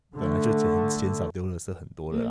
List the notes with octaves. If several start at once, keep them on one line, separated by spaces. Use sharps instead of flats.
D3 A3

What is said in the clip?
本来就减很减少丢垃圾很多了啦。